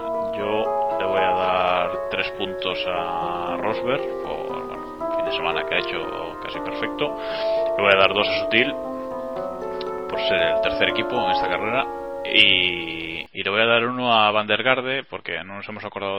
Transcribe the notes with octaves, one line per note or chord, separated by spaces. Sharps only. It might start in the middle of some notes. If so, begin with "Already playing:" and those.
Already playing: A#3 E4
B4
C#5
G#4
E4
G#3
A4
C#5
F#4
F#4
C#5
D#4
G#3
F3
C4
A#4
G4
G4
B3
D#4
E4
G4
A#4
F4
D#4
C5
D4
D4
A3
A3
A#4
G4
A3
D#4
C4
C4
B3
F#3
A4
A4
A3
A3
D4
F4
C#4
A#4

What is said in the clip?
yo le voy a dar tres puntos a Rosberg por, bueno, fin de semana que ha hecho casi perfecto. Le voy a dar dos a Sutil por ser el tercer equipo en esta carrera. Y, le voy a dar uno a Van der Garde porque no nos hemos acordado